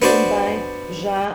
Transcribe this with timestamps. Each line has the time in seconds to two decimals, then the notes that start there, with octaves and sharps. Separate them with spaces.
0.02 B3 D4 F#4 C5 D5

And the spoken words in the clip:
também já